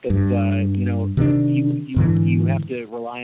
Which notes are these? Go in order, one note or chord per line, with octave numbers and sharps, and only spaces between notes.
G2
C3 D#3 C4 D4
G#2 D3 E3